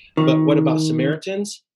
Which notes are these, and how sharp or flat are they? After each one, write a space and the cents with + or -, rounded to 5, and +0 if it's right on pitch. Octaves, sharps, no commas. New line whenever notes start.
D#3 +20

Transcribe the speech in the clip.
But what about Samaritans?